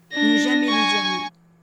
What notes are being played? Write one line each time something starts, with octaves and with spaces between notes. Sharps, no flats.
D4 A#6
G#5 C#6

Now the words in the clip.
ne jamais lui dire non.